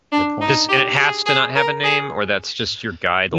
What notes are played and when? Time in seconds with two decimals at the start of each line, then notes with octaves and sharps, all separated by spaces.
0.12 D4
0.41 D#4
0.69 G4
0.98 G#4
1.26 G#4
1.55 A#4
1.83 G#4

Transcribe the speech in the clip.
Good point. Does, and it has to not have a name, or that's just your guideline?